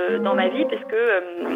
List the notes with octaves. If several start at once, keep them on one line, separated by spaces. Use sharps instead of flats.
G#3 A#4
G#3 C5
C4
A#3 C#5
C4 C5
C#5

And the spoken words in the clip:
dans ma vie parce que